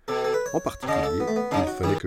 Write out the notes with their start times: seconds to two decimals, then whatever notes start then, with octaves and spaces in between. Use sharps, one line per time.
0.08 B2 A4
0.24 A4
0.34 B4
0.46 C#5
0.82 B2
0.87 C#3 D#5
1.03 A4
1.20 B3
1.28 A3
1.36 B3
1.51 C#3 D#4
1.67 F#4
1.83 D#3 G#4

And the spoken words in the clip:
En particulier, il fallait que